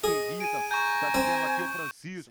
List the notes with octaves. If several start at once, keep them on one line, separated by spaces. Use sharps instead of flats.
G#4 D#5
G#5 D7 D#7
G#5 A#5 C#6 G6
C4